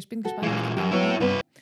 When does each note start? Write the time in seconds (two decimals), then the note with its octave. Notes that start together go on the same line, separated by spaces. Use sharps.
0.25 F#4 A4
0.43 A#2 E3 G#3 F5
0.77 F#2 G4
0.91 F#3 B3 E4 C#5
1.20 C2 G2 B3 D4 B4